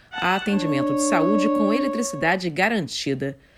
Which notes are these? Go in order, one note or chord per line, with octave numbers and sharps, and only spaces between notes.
F#5 A5
D4 C#5